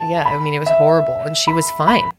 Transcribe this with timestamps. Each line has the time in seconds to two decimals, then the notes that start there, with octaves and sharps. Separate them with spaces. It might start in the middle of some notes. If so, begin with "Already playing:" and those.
Already playing: A5
0.25 B5
0.66 E5
1.47 B5
1.87 B5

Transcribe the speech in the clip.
Yeah, I mean, it was horrible. And she was fine.